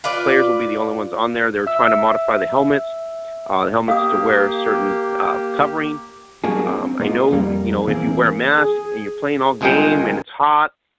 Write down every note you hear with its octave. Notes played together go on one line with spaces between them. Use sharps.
F4 B4 D5
E5 E6
A#3 G4 F5 D#6
F#3 G3 A#3 D4 F#4 G#4
C4
G#3 A#3 B3 D#4 F4
F2 G3 A#3
E3 A#3 C4 G#4 A#4
G#4
G1 C#2 G#3 G#4 A#4 G5